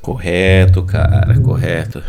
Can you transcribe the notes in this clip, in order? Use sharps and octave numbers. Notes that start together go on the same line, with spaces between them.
F#2
G#2
F#2
G#2
A2
C#3
C3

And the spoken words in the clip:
Correto, cara, correto.